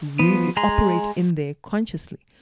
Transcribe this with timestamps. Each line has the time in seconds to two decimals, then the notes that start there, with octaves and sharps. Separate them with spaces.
0.19 F3 B3
0.57 G#3 G#4 A#5 C6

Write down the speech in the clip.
really operate in there consciously.